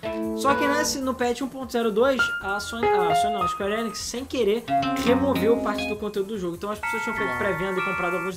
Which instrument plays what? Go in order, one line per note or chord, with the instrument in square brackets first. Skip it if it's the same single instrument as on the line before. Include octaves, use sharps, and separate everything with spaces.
[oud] A3 E4
[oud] G2 A#3 [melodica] B4
[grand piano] F6
G#4
F5
D#6
[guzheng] C#3
C4
F#2
G#3
G#5
[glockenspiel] A5 A#5 F6 B6 C#7
C#6 A6 B6
D6 F6 D7 E7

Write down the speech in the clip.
Só que nesse, no patch 1.02, a Sony, a Sony não, a Square Enix, sem querer, removeu parte do conteúdo do jogo. Então as pessoas tinham feito pré-venda e comprado alguns